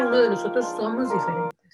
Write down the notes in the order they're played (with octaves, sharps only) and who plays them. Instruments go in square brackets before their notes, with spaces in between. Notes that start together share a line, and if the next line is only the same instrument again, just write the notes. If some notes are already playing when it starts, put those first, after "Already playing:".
Already playing: [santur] F4 D5 F5 G5
F3 A#3 D#4
G#3 D4 F4
C5
A#3 D4 F4 A#4 D5
A#4 D5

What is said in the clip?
uno de nosotros somos diferentes.